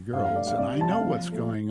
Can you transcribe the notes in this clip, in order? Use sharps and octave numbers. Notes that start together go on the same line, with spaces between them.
G2 F5
F5
A3
D5
G2 F5
C3 D5
G3
A5
C3 F5
F3 F5
F3
A3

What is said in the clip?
girls? And I know what's going